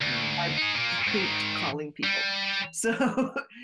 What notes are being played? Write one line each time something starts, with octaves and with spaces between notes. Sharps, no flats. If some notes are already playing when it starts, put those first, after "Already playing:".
D2
D#4 G#4
A#2 A#3
G#2 D#3
G3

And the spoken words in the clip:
Mm. I, hate calling people. So